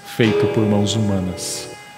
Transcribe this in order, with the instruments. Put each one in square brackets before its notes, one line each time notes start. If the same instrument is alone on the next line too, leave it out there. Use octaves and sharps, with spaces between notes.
[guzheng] E2 B2 D3 A#3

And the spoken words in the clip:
feito por mãos humanas,